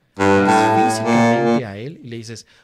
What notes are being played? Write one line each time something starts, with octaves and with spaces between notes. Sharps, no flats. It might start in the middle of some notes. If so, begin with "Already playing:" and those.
G2
A2
A2
A#2
A#2